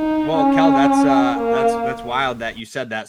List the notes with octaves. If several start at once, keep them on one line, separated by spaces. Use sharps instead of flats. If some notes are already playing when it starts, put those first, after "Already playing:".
Already playing: D#4
C#4
A#3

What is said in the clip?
Well, Kel, that's uh, that's that's wild that you said that.